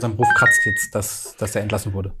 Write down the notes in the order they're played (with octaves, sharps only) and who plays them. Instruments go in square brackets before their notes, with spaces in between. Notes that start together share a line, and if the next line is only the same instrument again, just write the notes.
[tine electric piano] G#5
G6
F6
A#6